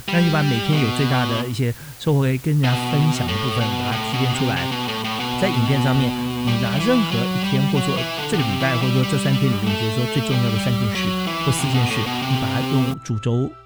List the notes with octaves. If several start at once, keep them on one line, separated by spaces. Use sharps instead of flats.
G3
B2
B2
A2
B2
A2
B2
C3
C3
B2
A2
A2
B2
G3
E3
F#3
G3
F#3
E3
D3
D3
C3
E3
G3
G3
A3
G3
F#3
E3
C3
B2
A2
B2
C3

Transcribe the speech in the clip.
那你把每天有最大的一些收获跟人家分享的部分，把它提炼出来，在影片上面，你拿任何一天，或者说这个礼拜，或者说这三天里面，你觉得说最重要的三件事或四件事，你把它用主轴